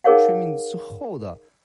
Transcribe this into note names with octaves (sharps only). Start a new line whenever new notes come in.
D#4 G#4 A#4 C#5 F5 F#5